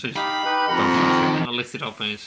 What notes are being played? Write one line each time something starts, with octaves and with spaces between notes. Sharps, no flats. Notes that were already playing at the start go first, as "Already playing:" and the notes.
D#4 G4 F5 B5
D#4 G4 B4
F2 A#4 F#5
D#2 D#3